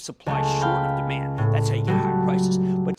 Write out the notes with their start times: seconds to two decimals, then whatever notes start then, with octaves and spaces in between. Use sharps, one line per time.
0.26 C#2 G#3 A3
0.61 F5 G5 B5
1.38 A2
1.88 F#3 G3 A3